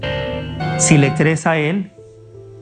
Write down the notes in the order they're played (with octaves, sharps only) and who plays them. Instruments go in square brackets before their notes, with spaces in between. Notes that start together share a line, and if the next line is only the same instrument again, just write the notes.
[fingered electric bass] C#2 F#2 C#3 [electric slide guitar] D4 A#4 C5
[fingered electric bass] D#2 B3
[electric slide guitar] F#2 [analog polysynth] A#2 C5 F5 [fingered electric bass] D#3 [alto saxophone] F#5